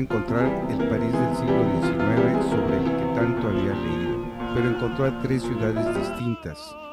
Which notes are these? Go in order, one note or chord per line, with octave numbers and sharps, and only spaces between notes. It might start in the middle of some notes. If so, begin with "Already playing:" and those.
F3 F4
C3
G#4
E3 G3 G4
C3
E3 A#3 A#4
C3
E3 G#3 G#4
C3
E3 G3 G4
C3
E3 F4
C3 F4
E3 G3 G4
C3 G#3 G#4
E3 A#3 A#4
C3
E3
C3
F3 F4
A#2
F3
A#2
F3
A#2
F3
A#2
F3 F4
A#2
F3
A#2
F3
A#2
F3
A#2 E4
F4
F3 G3 G4